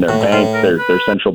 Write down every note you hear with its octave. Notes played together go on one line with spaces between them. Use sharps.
A2 F#4
G#2
A2 F4
A#4
B4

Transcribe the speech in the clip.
their bank, their their central